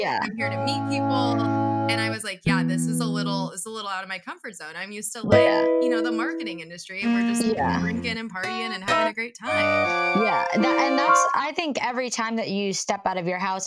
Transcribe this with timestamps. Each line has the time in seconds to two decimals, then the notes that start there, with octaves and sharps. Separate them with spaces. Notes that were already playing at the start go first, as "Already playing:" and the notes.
0.40 A2 C#4
2.46 E3 B3
5.32 E4 B4 D#5
7.02 A#3
7.58 F2
8.43 F#4
8.88 D#4 B4 D#5 E5
9.48 G2 D#5 F#5 D6
9.84 F3 C#5 F#5
10.19 C5 F5
10.60 E4 D5
11.07 C6 C#6 F6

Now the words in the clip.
Yeah. I'm here to meet people. And I was like, yeah, this is a little, is a little out of my comfort zone. I'm used to like, Yeah. you know, the marketing industry, and we're just Yeah. drinking and partying and having a great time. Yeah, that and that's I think every time that you step out of your house